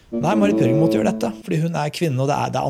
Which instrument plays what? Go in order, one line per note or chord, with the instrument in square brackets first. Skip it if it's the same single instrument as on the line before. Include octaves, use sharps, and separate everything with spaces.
[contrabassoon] A#2
A2
G2
A2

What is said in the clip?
Nei, Marit Bjørgen måtte gjøre dette, fordi hun er kvinne, og det er, det er